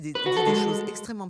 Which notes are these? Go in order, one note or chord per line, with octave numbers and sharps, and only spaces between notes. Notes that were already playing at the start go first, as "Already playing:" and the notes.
B4
F#4
A4
G#3